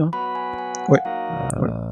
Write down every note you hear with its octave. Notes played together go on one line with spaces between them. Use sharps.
F#3 B3 F#4 B4 B5
G#5
G#5
F#5
F5
F#3 A#3 D#4 F#4 A#4 F5